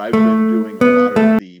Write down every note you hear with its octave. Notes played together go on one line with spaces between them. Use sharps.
A3
B3
A3